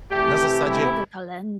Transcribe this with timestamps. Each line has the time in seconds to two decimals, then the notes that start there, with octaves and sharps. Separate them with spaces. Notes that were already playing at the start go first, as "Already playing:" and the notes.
0.11 C3 E3 A3 G4
0.62 E4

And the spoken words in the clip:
Na zasadzie. Młode talenty.